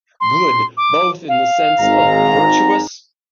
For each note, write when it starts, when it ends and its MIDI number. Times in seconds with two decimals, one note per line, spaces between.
0.20 0.65 84
0.77 1.11 86
1.29 2.43 77
1.79 2.83 32
1.79 2.83 44
1.79 2.83 82